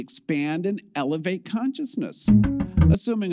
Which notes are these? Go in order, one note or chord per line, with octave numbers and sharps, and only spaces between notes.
A2 G#3
C#4
F#3
E2 D#3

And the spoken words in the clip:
expand and elevate consciousness assuming,